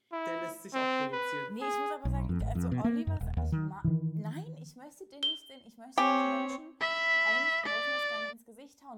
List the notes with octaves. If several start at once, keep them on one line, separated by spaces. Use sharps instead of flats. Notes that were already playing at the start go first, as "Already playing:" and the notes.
E4
C4
B4
G#4
B1
F2
G#1
F2
B2
A#3
F#2
D#1
D#2
D#3
D#3 E3
G7
C4 G4 C#5 G#5
E5 B5
D5